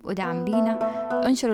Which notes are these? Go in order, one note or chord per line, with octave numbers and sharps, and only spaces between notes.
B3
A3
A3
B3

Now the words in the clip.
ودعم لينا. انشروا